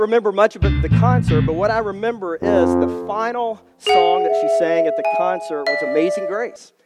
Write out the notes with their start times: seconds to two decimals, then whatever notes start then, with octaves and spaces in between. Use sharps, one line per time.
0.62 C#2 C3 D4
0.91 A2 E3 A3 A#3
1.27 A#1 D3 G3 C4
2.43 F2
3.87 G#4 F#5
4.29 E5
5.05 G#5
5.67 D5 E5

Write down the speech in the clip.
remember much about the concert, but what I remember is the final song that she sang at the concert was Amazing Grace.